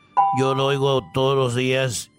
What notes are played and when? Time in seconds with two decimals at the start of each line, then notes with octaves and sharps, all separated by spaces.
0.17 G5 B5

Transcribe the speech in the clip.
Yo lo oigo todos los días.